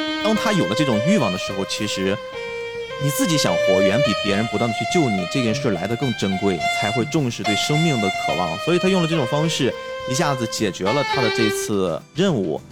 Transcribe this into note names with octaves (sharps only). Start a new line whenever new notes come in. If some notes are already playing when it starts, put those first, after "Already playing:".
Already playing: D#4
C5
D5
D#5
C5
A#4
C5
D5
D#5
F5
D#5
D5
F5
G5
F5
F5
F5
F5
D#5
C5
A#4
C5
A4
G4